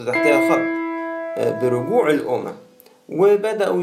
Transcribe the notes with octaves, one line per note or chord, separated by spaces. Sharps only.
E4 C7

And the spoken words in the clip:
تحتها خط برجوع الأمم. وبدأوا